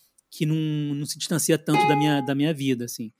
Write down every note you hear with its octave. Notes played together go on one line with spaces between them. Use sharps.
G#4